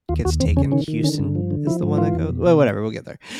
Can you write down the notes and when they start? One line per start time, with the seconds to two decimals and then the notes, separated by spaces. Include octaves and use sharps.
0.09 D#2 F4
0.25 D#2 F#4
0.40 E2 C4
0.57 C#3 C#4
0.72 D#3 C#4
0.88 D#3
1.03 D3 C#4
1.19 G2
1.35 F3
1.51 D3
1.67 F3 E4
1.83 G#2
1.97 E3 F4
2.13 F2
2.29 B2
2.46 B2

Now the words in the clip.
gets taken, Houston is the one that goes. Well, whatever, we'll get there.